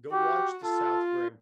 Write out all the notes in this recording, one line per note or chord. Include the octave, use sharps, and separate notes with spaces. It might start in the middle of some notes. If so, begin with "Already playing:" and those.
F#4 G4
F4 A4